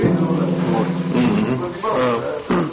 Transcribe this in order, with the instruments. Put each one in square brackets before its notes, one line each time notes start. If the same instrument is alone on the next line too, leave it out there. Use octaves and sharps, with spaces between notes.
[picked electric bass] C3 D#3 F3 F#3